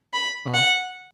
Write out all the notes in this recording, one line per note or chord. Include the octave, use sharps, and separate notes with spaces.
B5
F#5